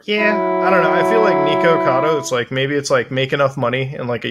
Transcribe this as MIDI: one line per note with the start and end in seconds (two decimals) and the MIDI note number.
0.19 2.06 54
0.19 2.35 64